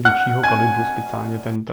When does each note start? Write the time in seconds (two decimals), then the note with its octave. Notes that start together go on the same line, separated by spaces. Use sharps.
0.05 F#5 F#6
0.43 G#5 G#6